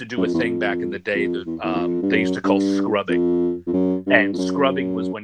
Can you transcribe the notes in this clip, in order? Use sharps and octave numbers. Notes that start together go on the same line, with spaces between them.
F#2
F2
E2
F2
F2
E2
E2
E2
F2
G2
F#2
G2
F2
F2
F#2
G2
F2
F#2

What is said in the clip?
to do a thing back in the day that um, they used to call scrubbing. And scrubbing was when